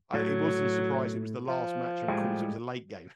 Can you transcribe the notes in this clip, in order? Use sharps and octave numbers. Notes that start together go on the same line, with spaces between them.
A2 F#3
F3
A2 G3 G#3